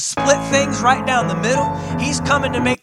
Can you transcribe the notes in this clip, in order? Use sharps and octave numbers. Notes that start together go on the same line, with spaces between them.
A1 G#5
G#2
A3
E3
F#1 A5
E2
F#1
B2